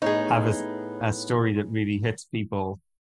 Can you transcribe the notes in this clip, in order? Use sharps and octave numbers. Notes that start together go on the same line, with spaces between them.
A2 B3 D#4 G#4 C#5